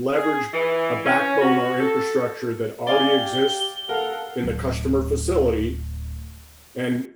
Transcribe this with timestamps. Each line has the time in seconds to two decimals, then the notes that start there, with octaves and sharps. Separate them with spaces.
0.15 G#4
0.52 E3
1.05 C#4
1.40 F#4
1.79 A4
2.87 D5 F5 G#5 G7
3.13 G4
3.89 A4 A#4 F5 F#5
4.43 D1 D3